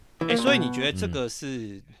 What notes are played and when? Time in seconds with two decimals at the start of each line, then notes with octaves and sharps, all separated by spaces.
0.21 E3
0.30 A#3
0.38 A#2
0.47 B2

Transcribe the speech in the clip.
哎、欸，所以你觉得这个是